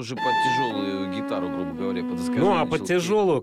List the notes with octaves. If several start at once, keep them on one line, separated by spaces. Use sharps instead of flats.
A5
C#4
B3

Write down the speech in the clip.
уже под тяжелую гитару, грубо говоря, подыскать. Ну, а под тяжелую,